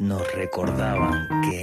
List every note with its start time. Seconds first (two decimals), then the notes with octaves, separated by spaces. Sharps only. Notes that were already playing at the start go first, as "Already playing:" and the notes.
0.19 C5
0.63 C2
0.96 E2 D#4 C6 D7
1.13 G6
1.30 D#3 A#5